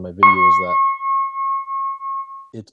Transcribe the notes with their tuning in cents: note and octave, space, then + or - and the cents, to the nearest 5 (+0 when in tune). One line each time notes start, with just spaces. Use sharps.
C#6 -35